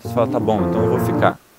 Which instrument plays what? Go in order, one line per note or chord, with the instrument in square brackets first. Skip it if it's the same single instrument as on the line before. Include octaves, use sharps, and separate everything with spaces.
[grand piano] A#2
C3
D3
E2 E3
F2 F3
A2 A3
A#2 A#3
D3 D4